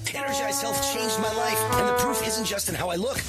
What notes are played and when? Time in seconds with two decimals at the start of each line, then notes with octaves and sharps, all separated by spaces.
0.16 C#4
0.54 C#4
0.92 A3
1.30 A3
1.68 B3
2.07 A3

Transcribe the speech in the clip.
Energized Health changed my life. And the proof isn't just in how I look.